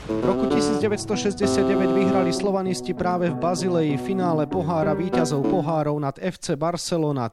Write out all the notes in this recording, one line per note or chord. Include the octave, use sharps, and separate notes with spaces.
A2
B2
C3
D3 F#3
A2
B3
A2 C3
F#3
A2
F#3
B2
A3
B2
F#3
B2
D3
F#2
G3
B2 B3
A2 D3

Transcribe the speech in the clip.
V roku 1969 vyhrali slovanisti práve v Bazileji finále pohára víťazov pohárov nad FC Barcelona